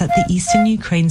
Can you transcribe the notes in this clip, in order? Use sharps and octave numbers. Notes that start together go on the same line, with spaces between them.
F5
F5